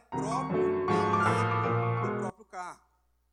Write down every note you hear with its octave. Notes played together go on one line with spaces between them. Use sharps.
C2 C3 D#3 A#5
C#6
F#2 D3 F#3 A3
G#2 F3 G#3 C#6
C#6
D6
F6
A2 F3 A#3 E6
D#6
D6
A#2 F3 A#3 D6
C#6
C#6
B2 G#3 B3 C6